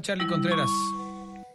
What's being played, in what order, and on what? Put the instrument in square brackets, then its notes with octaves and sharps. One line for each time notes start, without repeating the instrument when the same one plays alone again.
[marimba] G3 E4
[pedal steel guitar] C#6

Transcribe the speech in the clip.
Charlie Contreras?